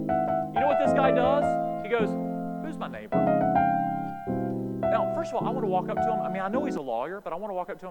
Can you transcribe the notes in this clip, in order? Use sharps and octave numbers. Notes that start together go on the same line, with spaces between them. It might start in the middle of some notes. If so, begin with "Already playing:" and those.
Already playing: D#3 G#3 C4 E4
E5 F#5
E5 F#5
F5 G5
E5 F#5
E3 A3 C4 E4 D#5 F5
D5 E5
D5 E5
D#5 F5
F3 A3 C4
C#3 F3 G#3 C4 D#4 E5 F#5
D#5 F5
E5 F#5
F5 G5
B2 G3 C4 E4
E5 F#5
D#3 F#3 A3
E5 F#5
F#3 A3 C4 D#4